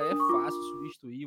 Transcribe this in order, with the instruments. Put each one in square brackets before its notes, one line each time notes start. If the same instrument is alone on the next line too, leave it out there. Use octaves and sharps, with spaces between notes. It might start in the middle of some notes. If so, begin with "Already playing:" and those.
Already playing: [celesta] A#4 D#6
D4
C#6
F4 D6